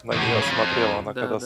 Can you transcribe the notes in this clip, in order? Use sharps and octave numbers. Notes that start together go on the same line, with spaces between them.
E2
B2
A2
C#3
F2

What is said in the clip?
на нее смотрел, она Да, когда да.